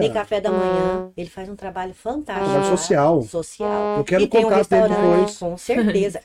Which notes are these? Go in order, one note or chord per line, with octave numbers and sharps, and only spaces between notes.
F#3
G3
G#3
G#3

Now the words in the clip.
nem café da manhã. Ele faz um trabalho fantástico. Trabalho lá, social. Social. Eu quero e tem um restaurante, depois. Com certeza.